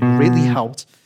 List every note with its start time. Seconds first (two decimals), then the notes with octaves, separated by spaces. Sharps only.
0.02 B2